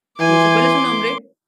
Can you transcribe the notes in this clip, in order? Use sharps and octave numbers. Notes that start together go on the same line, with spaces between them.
E3 G#5 C6 D6